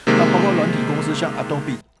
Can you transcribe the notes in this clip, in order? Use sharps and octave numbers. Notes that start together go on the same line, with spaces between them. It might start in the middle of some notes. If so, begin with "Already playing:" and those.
C3 D#3 G#3 A#3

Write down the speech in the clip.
那包括软体公司像 Adobe。